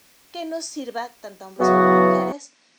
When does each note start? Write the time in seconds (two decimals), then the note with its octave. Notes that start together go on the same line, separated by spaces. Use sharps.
1.60 E2 C#3 E3 F#3 B3 F#4